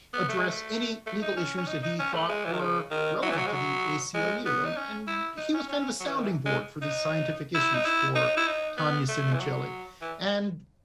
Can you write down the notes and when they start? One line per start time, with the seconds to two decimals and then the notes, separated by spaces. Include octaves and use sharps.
0.13 B3
0.28 A3
0.39 G#3
0.49 A3
1.06 A3
1.22 D#4
1.37 C#4
1.57 C#4
1.67 D#4
1.83 D#4
1.99 C#4
2.13 A3
2.29 G#3
2.45 E3
2.53 D#3
2.60 C#3
2.91 D#3
3.22 F#3
3.30 E3
3.37 F#3
3.46 G#3
3.53 F#3
4.14 G#3
4.46 B3
4.65 D#4
4.77 C#4
5.07 E4
5.38 D#4
5.54 C#4
5.69 C#4
6.00 F#3
6.07 E3
6.15 D#3
6.23 E3
6.46 G#3
6.82 D#4
7.54 E4
7.75 D#4
7.85 E4
8.15 D#4
8.37 E4
8.48 D#4
8.77 B3
9.08 A3
9.33 E3
9.40 F#3
10.02 E3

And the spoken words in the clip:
address any legal issues that he thought were relevant to the ACLU. And, and he was kind of a sounding board for these scientific issues for Tanya Simoncelli. And